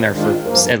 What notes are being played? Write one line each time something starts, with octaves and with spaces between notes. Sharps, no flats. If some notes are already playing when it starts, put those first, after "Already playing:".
Already playing: C5
D#3 G#3 D4 F4
G2 F3 A#3 A#4